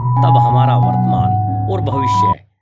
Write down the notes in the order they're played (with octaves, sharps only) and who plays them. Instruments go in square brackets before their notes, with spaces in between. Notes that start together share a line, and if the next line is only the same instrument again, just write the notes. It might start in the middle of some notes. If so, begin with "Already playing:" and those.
Already playing: [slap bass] B2 A#3 [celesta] A#5 B5
[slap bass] C#4 [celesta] G#5
[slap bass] B2
[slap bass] F#3 [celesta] F#5
[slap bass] G#2
C#4
G#2
[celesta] B5
[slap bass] F#3 [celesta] B5